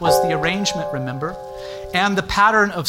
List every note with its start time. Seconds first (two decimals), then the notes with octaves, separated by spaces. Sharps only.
0.05 G4 C5 D5 F#5 G#5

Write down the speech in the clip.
was the arrangement, remember? And the pattern of